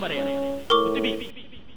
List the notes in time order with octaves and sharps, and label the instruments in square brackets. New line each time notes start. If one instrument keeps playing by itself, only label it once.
[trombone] C#4
[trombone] A2 [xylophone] A#4 C#6 D6